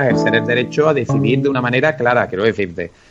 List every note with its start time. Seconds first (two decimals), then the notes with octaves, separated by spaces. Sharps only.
0.10 E3 A3 D4
1.09 C#3